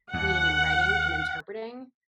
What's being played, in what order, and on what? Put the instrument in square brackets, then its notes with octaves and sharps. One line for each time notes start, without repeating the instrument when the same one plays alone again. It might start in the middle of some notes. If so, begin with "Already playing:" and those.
[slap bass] D#2 [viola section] F#5